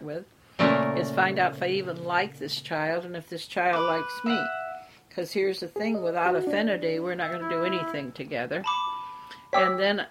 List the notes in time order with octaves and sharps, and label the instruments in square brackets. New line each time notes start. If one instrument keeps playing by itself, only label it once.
[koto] A#2 C#3 A3 A#3 A#4
[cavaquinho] B4 D6
E5 F#5
[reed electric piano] G#4
D#5
F#4
D4
[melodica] E5
E4
[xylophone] A5 B5 D6
[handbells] C#5 G5 D6 [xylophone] E6 B6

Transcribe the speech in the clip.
with is find out if I even like this child and if this child likes me. Because here's the thing: without affinity, we're not going to do anything together. And then,